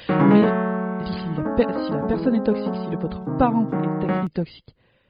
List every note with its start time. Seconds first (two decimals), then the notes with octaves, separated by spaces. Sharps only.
0.09 D#3 F#3
0.19 C#3 E3
0.31 E3 G#3
0.42 F#3 A3
1.38 D#4
1.45 A3 C#4
1.60 A3 C#4
1.75 C4 D#4
1.91 A3 C#4
2.02 F#3 A3
2.13 E3 G#3
2.24 G#3 C4
2.36 G#3 C4
2.51 G#3 C4
2.66 F#3 A3
3.27 C3 D#3
3.72 D#3 F#3
4.09 F#3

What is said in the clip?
Mais si la, pe- si la personne est toxique, si le, votre parent est, toxique,